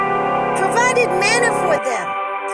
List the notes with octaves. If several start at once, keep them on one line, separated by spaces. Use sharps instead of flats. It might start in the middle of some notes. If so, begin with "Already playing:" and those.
Already playing: C#3 F3 G#3 B3
C#4
C#4
C#4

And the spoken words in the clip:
provided manna for them,